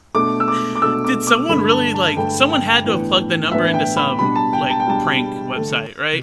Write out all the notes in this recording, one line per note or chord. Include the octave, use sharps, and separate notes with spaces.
B2 A3 D4 D6
E6
D6
D6
B2 A3 D4 E6
D6
D6
G2 D3 A3 D4 B5
A5
A5
G2 D3 A3 D4 G5
G5
A2 E3 B3 D4
A2 E3 B3 D4 E5
G5
B5
B2 G3 D4 B5
A5
G5
A5
G5
B2 G3 D4 A5
D3 A3 D4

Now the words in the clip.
Did someone really like? Someone had to have plugged the number into some like prank website, right?